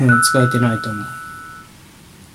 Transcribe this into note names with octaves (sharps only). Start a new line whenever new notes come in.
E6 F#6